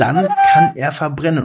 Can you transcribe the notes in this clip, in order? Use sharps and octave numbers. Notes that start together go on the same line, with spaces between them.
F#5
D5
G#5
G5